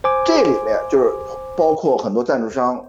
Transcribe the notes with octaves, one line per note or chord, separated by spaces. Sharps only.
C5 G#5 D6